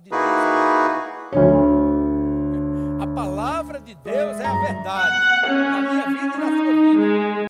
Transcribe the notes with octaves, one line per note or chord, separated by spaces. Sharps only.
A#3 D#4 E4 F#4 G#4 B4
D2 D3 C#5
G#3 G#4 D5 E5
G2 F#3 A#5
F#5
C#4
D#4
G#3